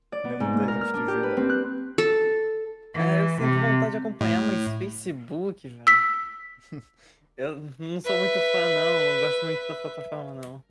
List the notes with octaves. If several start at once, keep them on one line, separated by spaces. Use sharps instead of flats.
D5
B3
G#2
A#3
A#4
F6
D4
G4
B4
C4
F#6
A4
E3
C3
A2
E6 B6
B4 E5